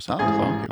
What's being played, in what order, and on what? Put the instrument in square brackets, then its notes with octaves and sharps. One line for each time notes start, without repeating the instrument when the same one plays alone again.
[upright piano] A1 G#2 E3 [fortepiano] G#4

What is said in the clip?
Så Ja, fan kul.